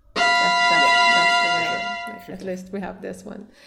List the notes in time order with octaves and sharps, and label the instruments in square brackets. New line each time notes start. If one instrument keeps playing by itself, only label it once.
[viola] F5 B5